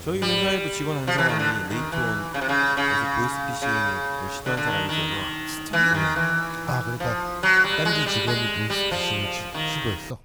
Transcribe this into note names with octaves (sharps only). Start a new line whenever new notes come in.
G3
F3
E3
D#3
D3
D#3
E3
C#3
C3
C#3
C#3
C#3
D3
D3
D#3
D#3
E3
D#3
E3
F3
F#3
G3
G#3
G3
G#3
G3
F3
D#3